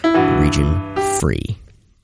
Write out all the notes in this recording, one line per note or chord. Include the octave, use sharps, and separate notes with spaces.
E4
G2 E3 F#4
G4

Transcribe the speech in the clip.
region free.